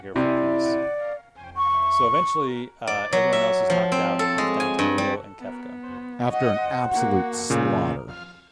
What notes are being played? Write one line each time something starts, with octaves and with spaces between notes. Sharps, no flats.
C3 E4 D5
C#6
D5
F#3
E5
F3
C4
A4
G#3
G#5
G2
G3
B3
D#5 F#5
A#3 F#4
A#2 C#3